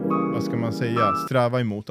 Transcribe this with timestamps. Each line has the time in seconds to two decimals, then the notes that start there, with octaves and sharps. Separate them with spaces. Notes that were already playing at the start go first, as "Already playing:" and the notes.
Already playing: C#3 E3 G3 A#3
0.10 C#6 D#6
0.96 D6 E6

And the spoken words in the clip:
vad ska man säga, sträva emot.